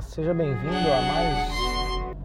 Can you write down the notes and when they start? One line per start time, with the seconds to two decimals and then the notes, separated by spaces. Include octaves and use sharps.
0.18 F#3 G#4
0.69 D4 F#5
1.52 D3 B3 F#4 C6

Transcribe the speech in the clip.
seja bem-vindo a mais